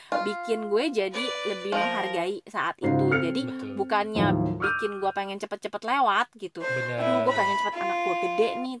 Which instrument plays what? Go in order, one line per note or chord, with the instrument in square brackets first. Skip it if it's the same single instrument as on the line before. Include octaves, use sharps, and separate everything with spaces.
[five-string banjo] F4
[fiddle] B4 D5
[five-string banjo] F3 [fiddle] A#4
[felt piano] G#2 C#3 F4 F#4 C5 C7
C4 A4 F6 C#7
D#2 A2 F3 F#3
C#6 D6 E6 F6 G6 D#7
[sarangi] C5
E4
B5
F4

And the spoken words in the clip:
bikin gue jadi lebih menghargai saat itu. Jadi betul. bukannya bikin gue pengen cepet-cepet lewat gitu. Benar aduh gue pengen cepet anak gue gede nih.